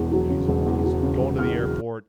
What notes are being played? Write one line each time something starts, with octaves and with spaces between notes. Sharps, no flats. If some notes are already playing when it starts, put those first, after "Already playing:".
Already playing: E1 E2
F#3
C#3
E1
E2
F#3
C#3
E1
E2 F6
F#3